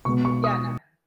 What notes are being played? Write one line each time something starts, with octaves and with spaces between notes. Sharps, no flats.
B2 G#3 B3 C#6
C#6
D#6